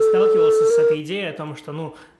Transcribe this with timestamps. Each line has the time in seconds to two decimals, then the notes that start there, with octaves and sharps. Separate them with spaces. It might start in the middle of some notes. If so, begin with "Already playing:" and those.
Already playing: A4
0.70 A#4